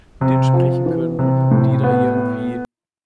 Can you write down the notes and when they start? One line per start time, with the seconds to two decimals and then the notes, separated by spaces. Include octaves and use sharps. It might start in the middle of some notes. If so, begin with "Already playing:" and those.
0.21 C3
0.53 F3
0.86 E3
1.19 C3
1.51 A2
1.83 B3